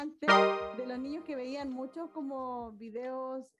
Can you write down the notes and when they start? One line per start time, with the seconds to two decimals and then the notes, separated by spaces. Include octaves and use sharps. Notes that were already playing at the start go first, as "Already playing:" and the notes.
0.28 G3 G4 A#4 D#5 C6 D#6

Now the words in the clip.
antes de los niños que veían muchos como videos